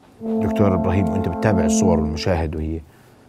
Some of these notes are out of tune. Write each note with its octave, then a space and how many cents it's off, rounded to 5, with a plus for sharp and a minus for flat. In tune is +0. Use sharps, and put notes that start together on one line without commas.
A3 +0 C4 +20 F5 +0